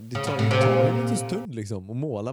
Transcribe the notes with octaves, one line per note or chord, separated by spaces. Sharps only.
C#3
C#3
A2
C3
A#2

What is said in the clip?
Det tar ju, tar ju en liten stund liksom att måla.